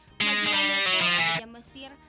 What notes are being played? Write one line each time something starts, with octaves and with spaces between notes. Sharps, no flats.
G#3
G#3
G3
F#3
F3
E3